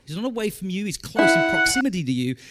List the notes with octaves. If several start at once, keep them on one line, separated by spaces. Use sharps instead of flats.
E4 F#5